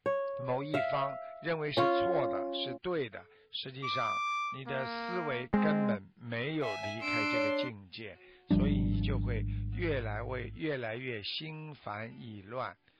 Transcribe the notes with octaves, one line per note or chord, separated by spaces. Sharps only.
C#5
E5 F5
C#4 F4 C#5
D6
A#3
G#3 C4
E5 G#5
D4 C6 E6 D7
C#5
G#1 F3 G3 D4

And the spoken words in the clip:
某一方认为是错的，是对的，实际上你的思维根本没有离开这个境界，所以你就会越来为越来越心烦意乱。